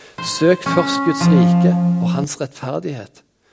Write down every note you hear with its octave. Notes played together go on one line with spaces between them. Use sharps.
C5
C#4
F3